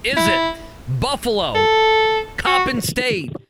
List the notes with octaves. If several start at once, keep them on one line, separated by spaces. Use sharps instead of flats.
E4
A4
F#4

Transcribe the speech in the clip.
Is it Buffalo, Coppin State,